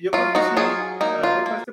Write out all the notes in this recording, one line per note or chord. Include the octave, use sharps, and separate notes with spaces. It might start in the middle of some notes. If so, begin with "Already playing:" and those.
F#3 F4
D#4 F#4
F#3 F4 G#4
A#3 D#4
F4
A#3